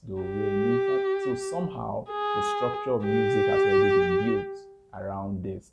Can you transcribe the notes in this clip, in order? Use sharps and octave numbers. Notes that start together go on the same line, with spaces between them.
G4
G#4
G4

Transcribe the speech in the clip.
Do re mi fa. So somehow the structure of music has already been built around this.